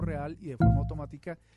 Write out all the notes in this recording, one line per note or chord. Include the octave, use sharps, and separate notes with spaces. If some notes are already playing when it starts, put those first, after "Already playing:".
Already playing: A1 G2 E3 G3
B1 A2 E3 F5